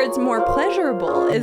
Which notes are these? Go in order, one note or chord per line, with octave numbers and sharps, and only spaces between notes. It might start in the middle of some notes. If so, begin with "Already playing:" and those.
Already playing: F#3 A#3 F4 G#4
A#3 F4 C5 F5
C#4 F4 G#4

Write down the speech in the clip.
it's more pleasurable is